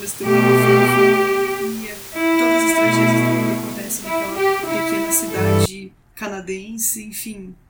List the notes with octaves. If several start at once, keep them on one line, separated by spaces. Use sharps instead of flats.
B2 A3 G4
E4
B2 A3
E4
G4
E4
G2 E3 G3 A4